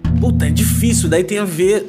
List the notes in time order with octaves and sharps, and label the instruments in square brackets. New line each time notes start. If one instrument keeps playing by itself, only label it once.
[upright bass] E2 A#2